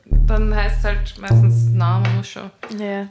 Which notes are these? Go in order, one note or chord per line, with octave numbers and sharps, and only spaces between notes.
D#1
A#2